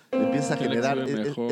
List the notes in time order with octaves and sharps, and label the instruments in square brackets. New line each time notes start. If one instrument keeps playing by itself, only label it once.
[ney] A#3 [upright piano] C4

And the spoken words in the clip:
Empiezas a ¿Quién generar e- e- mejor?